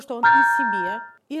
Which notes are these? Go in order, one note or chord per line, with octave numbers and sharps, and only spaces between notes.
A#5 F6 G6 A6